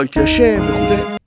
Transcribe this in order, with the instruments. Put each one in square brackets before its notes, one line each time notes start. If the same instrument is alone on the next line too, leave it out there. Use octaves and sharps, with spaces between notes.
[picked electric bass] G1 D#2 [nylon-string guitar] D#4
[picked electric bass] A#1 F2 C3 [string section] G#3 F5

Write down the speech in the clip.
הייתי אשם וכולי.